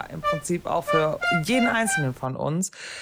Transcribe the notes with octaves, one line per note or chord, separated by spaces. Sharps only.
D5
D5
F5
F5
G5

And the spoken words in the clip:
im Prinzip auch für jeden Einzelnen von uns.